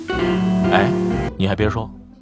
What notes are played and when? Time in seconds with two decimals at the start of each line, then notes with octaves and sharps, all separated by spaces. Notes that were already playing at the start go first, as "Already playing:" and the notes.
0.10 F#4
0.19 A2 F#3 A3 C#4 E4 F4 G4
0.64 F4 G4
1.10 C3 F3 A#3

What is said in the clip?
哎，你还别说。